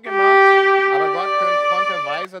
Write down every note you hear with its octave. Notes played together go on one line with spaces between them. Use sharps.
G4
D5